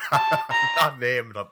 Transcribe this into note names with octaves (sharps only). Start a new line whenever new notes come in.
A5
A#5